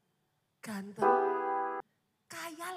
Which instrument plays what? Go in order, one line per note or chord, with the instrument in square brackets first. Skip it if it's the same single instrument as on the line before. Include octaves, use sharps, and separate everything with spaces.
[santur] B3 E4 G4 G#4